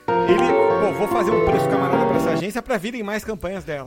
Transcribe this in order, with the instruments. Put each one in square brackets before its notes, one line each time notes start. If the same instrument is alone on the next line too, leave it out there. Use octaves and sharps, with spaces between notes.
[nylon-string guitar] F3 [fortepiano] A#4
[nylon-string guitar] F4
[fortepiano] G4
[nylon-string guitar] C#4 [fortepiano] A4
[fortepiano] A#4
[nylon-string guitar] F3 [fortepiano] C#5
[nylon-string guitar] F3
F4
[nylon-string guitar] E3 [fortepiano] A4
[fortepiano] G4
[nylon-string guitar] C#3
C#3
[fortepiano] C#4
[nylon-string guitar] G3 [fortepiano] A#3
[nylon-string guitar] E3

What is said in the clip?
Ele, pô, vou fazer um preço camarada para essa agência para virem mais campanhas dela.